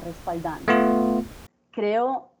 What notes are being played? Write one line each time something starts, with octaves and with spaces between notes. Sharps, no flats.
A3 B3 F4